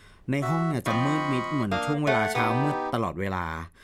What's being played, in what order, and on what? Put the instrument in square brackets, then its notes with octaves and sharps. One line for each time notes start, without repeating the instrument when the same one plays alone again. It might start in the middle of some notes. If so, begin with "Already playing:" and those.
[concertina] F#4 E5
[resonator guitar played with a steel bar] F3 C4 [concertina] D#5 B5 C#6
[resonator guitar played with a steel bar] A#3 [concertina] D4 D#6 F6
[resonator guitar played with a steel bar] A3 [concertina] F#5
[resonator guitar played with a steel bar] B3 [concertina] D#4 G4